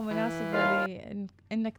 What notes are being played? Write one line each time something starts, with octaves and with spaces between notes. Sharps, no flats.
E3
D#2 F4 F5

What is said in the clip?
مناسبة لانك